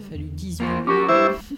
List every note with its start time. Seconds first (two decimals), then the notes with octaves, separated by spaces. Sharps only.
0.15 E2
0.60 A#3 F4 C5
0.87 C#4 G4 A#4 C#6 D6
1.09 G2 G3 E4 C5